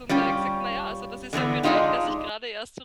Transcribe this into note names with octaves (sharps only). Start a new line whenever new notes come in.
G3 C#4 F4 G4
D3 E3 A#3 B3
G#3 D4 D#4 F4 G4